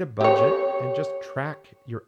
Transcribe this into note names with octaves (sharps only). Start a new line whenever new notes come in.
G4 C#5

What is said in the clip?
a budget and just track your